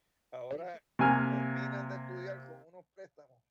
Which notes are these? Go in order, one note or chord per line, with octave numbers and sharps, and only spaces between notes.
C3 A#3 G#5 F6